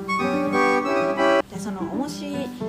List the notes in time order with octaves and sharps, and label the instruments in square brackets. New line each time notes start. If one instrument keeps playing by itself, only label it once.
[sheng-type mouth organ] C#6
C#4 G4 D#6
B3 G4 C#6
C#4 E4 G4 E6
D#6
C#4 E4 G4 B5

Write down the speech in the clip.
でその面白い